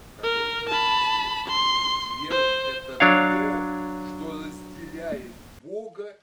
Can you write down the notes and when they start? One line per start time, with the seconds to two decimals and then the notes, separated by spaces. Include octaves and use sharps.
0.24 A#4
0.70 A5 B5
1.49 C6
2.31 C5
3.00 F#3 D4 C#5 F5